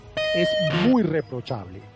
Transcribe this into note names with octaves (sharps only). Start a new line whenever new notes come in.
D#5
D#2 F4